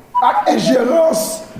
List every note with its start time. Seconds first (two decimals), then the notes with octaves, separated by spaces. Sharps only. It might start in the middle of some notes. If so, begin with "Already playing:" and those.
0.15 B5
0.25 A#5
0.35 G#5
0.46 F#5
0.66 E5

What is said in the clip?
à ingérence,